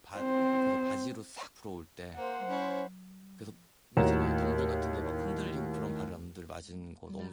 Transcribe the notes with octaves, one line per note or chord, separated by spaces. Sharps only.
C4 C5
A#3 C5 F#5
C#4 E4 C#5
D#2 A2 F#4 C#5 A#5 E7